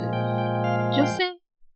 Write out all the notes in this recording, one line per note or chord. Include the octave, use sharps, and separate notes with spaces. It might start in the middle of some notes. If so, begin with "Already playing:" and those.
Already playing: A#2 F3 G#3
G5
G5
F5
F5
G5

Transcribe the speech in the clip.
de hoy. Yo sé